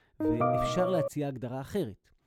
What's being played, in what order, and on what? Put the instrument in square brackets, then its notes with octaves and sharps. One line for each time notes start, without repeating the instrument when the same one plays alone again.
[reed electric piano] D#4 A#4
B2 D#5 F5 D6
C#5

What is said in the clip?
ואפשר להציע הגדרה אחרת,